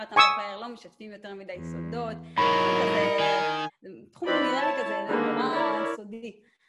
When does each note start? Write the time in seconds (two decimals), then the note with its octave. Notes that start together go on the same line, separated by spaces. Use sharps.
0.16 G#5 C#6 D#6 E6
1.54 E2
2.38 G#2 F#3 E4 A#4 C#5 D#5 B5
3.19 D#3 G#5
4.26 F3 C4 D#4 B4 D5 B5
4.55 E4 C#5 A5
5.08 D3 D#3 A#3 G#4 B4
5.50 E4 A#4 C#5 D5